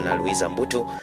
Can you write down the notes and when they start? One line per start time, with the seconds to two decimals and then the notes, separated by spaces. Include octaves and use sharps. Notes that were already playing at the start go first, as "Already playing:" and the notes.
Already playing: D#2 C#3 F#3 B5
0.11 A5
0.28 G#5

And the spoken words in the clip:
na Luiza Mbutu,